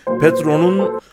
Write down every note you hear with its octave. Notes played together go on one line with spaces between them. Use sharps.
A#2 F#3 A#3 C5
B4
C5
B4
A4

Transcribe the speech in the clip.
Petro'nun